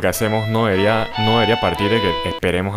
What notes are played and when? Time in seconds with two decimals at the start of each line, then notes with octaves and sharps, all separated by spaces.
0.14 E5
0.72 A#3 E5
1.13 F#5 A5
1.75 E4 B4